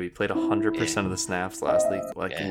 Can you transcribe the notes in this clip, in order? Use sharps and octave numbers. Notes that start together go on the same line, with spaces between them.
E4
D#5
E5